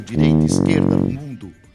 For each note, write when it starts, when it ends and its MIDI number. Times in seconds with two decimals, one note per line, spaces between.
0.16 0.47 39
0.49 1.10 30